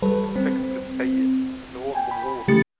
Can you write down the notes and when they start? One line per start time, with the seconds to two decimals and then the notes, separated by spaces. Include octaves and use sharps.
0.02 G3 A4 B4
0.36 C4
1.95 G5 G#5
2.11 B5
2.48 C#3 E3 A3 G4 A6 C#7